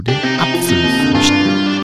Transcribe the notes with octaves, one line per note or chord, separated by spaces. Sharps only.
D4 G4
C3 D#4
C3 D#4
F3
C3 D#4
D#2
D3
G2 F4
D4
G3
D4